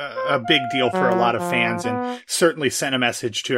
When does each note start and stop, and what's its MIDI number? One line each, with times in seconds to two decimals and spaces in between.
0.16 0.37 72
0.45 0.92 77
0.93 1.27 54
1.39 1.79 53
1.84 2.13 59